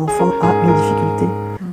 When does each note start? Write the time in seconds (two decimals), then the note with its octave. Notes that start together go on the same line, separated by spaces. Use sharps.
0.08 G#4
0.19 C#4 A#4
0.43 G#2 G#4
0.68 G#2 A#4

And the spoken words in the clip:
enfant a une difficulté. Mm.